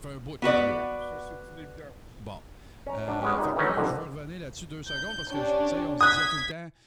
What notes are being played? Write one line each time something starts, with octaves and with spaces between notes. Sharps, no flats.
B3 F#4 B4 D5
C#4 A#5
F#3 D4
G#3 B3 C#4 G4
F#2 G3 D#4 G#4
D#3 E3 F#3 A3 C#4 D#4
C2 F2 G#2 D3
G6
C#4 D4 G4
D#6 F#6 G#6 B6